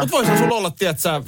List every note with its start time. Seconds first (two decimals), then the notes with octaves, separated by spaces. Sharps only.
0.23 C#3 E3 A3 G#4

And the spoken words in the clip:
Mutta voisihan sulla olla, tiedät sä...